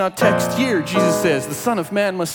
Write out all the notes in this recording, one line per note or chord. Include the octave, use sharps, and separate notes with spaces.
F2 A#2 F3 C5 D#5 F#6
B2 G#3 B3 D#4 D#5 D6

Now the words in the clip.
our text here, Jesus says, "The Son of Man must